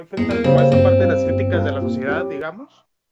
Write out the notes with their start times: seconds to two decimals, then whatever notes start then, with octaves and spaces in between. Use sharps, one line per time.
0.17 E2 G#3
0.31 A#3
0.44 C#3 G3 A#3 C4 C#4
0.58 C4
0.72 G1 C4
0.99 G2 G3
1.26 G1
1.53 G2 G3
1.80 A#2
2.07 G3 C#4 G4